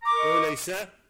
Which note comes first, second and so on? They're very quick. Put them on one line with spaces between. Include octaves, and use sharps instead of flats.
A#5 D6 A#4 C#6 D#5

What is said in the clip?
öyleyse